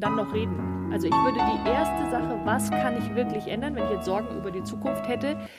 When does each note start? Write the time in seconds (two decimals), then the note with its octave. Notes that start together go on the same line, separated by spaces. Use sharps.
0.05 C#3 B5 D#6
0.32 F#2
0.59 F#2
0.85 E3
1.12 C#3 A5 C#6
1.38 C#2 F#5 A5
1.65 C#2 E5 G#5
1.92 E3
2.18 D#3
2.45 G#2
2.72 D#3 D#5 F#5
2.99 G#2
3.26 D#3
3.53 D#2
3.79 D#3 C#5 E5
4.06 D#2
4.33 D#3
4.60 G#2
4.86 D#3 C#5 E5
5.13 G#2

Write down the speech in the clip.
dann noch reden? Also ich würde die erste Sache, was kann ich wirklich ändern, wenn ich jetzt Sorgen über die Zukunft hätte,